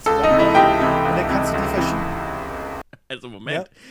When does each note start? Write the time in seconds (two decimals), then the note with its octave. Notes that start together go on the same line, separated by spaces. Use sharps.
0.06 C#2 A4
0.23 D#4 D#5
0.31 C3 E3
0.39 E4 E5
0.55 C#2 G4 G5
0.80 C3 E3
1.05 C#2
1.29 C3 E3
1.54 C#2
1.77 C3 E3